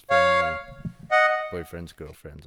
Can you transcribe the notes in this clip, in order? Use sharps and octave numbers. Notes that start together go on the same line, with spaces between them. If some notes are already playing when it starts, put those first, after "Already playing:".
C#5 F5
D#5 F#5